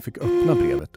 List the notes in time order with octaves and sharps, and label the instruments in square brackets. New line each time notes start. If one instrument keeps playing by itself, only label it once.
[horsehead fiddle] F4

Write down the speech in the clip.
fick öppna brevet